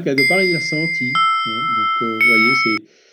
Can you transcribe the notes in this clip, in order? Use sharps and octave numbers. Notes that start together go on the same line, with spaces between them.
C7
E6
C#7